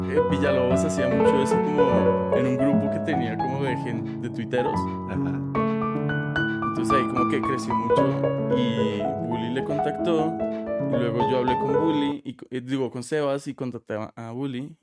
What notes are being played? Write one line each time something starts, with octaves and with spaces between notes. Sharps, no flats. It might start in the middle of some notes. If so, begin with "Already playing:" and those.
Already playing: F#2
B4
F#2
D5
F#2 E5
D5
A3
A4
B4
F#3 A4
B4
D5
F#2
C#5
B4
G#3 C#5
E5
G#2
E5
E3 F#5
G#5
C#3
A5
A2
A2
G#5
A5
F#2 B5
C#3
A3 C#6
D6
D3
F#6
A2 F#6
D6
A2
D6
A2 D6
C#6
A2
B5
B4
C#3 C#5
C#5
A3
B4
G#3 B4
E5
F#5
E3
A5
G#3 G#5
E5
F#5
A2 E5
F#5
A3 E5
D5
C#3
C#5
G#3 A5
A5
G#3
A4
B4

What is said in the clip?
Eh, Villalobos hacía mucho eso como en un grupo que tenía como de gente, de tuiteros. Ajá. Entonces ahí como que creció mucho y Bully le contactó. Y luego yo hablé con Bully, y, eh, digo, con Sebas y contacté a, Bully.